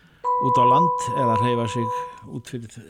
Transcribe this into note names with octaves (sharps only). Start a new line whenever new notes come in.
B4 B5 C6